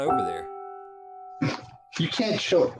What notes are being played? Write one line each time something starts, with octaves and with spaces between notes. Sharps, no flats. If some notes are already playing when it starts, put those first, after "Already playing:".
G4 F#5 E6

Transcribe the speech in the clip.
over there. You can't show